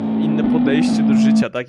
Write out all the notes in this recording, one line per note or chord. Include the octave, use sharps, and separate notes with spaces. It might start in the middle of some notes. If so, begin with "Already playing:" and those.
Already playing: G#2 A3 C#4
B3 D4
B3 D4
A3 C#4
A3 C#4